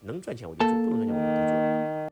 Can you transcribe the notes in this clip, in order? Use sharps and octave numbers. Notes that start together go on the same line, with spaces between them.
A#3 A4 A5
D#3